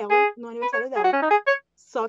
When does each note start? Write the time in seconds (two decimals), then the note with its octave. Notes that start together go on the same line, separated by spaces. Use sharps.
0.11 G#4
0.62 B4
0.73 C#5
0.96 G#4
1.04 F#4
1.13 C#4
1.22 D#4
1.30 G#4
1.47 C#5